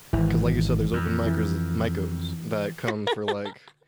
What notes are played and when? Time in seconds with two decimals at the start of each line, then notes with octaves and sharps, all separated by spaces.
0.13 G#1 E3
0.93 F2
1.26 E3